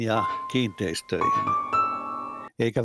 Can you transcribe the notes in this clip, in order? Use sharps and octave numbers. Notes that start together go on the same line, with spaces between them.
C6
C#6
D6
E6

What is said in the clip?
ja kiinteistöihin, eikä